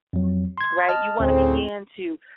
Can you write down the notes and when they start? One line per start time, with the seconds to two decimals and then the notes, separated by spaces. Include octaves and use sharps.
0.13 F2 F#3
0.58 C6 G#6
0.89 D#5 A5 F6
1.20 D2 A2 C#3 C4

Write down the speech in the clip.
right? You want to begin to